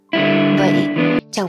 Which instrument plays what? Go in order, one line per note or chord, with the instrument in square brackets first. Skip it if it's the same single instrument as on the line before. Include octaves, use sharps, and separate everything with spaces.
[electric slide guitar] D3 G3 E4
E3 B3 D4